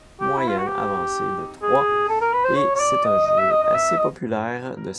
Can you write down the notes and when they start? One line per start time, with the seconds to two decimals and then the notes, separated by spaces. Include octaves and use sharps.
0.20 G4
0.38 E4
0.48 F4
0.58 F#4
0.68 G4
1.62 G#4
2.09 A4
2.21 A#4
2.33 B4
2.44 C5
2.56 C#5
2.75 C#5
2.80 D5
3.04 D#5
3.27 D#5
3.38 E5
3.51 D#5
3.63 D#5
3.74 E5
3.97 D#5